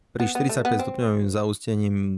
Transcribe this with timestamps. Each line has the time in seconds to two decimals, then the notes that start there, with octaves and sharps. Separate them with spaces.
0.20 B3
0.35 B3
0.49 A3
0.65 B3
0.79 C4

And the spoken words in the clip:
Pri 45 stupňovým zaústením